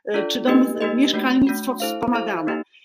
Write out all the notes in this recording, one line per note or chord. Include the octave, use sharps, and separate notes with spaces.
D4 F4 A4 D5
A#3 D#4 G4 B4 D#5
A#3 D#4 G4 B4 D#5
A3 D4 F#4
A3 D4 F#4
E4 A4 C5 F5
E4 A4 C5 F5
A#3 D#4 G4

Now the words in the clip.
czy domy, mieszkalnictwo wspomagane.